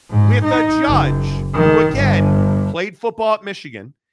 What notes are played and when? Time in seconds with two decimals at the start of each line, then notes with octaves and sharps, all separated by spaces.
0.10 G#2
0.44 D#4
0.89 F#1
1.54 D#3
1.94 G1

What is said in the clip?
with a judge who, again, played football at Michigan,